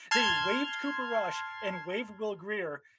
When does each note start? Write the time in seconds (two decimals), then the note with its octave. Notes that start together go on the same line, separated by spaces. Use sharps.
0.11 A5 C6 F6 G#6